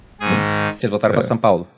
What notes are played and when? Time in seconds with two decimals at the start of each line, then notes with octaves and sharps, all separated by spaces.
0.20 G#2 D#3 G#4